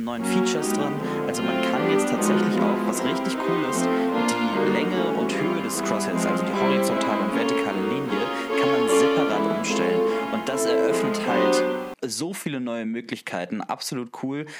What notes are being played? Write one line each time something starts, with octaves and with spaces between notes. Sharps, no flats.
F#3 A#3 C#4 F#4
G#3 B3 D#4 G4
D3 F3 G#3 C4
F#3 A3 C4 F4
G3 B3 D4 G4
F3 G#3 B3 D#4 F#4
F3 G#3 B3 E4
C4 E4 G4 A#4
B3 D#4 G4 C5
F3 A3 C4
A#3 D4 F4
D3 G3 A#3 D#4 F#4
E3 A3 C#4 F#4
E3 G3 C4 F4 G#4
G3 B3 E4 G#4
F3 G#3 C4
G3 C4 E4
G#3 C4 E4 G#4
A#3 C#4 F4 A4 C#5
F#3 A#3 D#4
A#3 C#4 F4 G#4 C#5
C#4 F4 A4 C#5
C#4 F4 A4 D5
E3 G#3 B3 E4
G#3 C4 F4 A4 C#5
E3 A3 C#4 F4
C4 E4 A4
F3 G#3 C4
F#3 B3 D4 G4 C5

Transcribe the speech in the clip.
neuen Features drin. Also man kann jetzt tatsächlich auch, was richtig cool ist, die Länge und Höhe des Crosshairs, also die horizontale und vertikale Linie, kann man separat umstellen. Und das eröffnet halt so viele neue Möglichkeiten, absolut cool.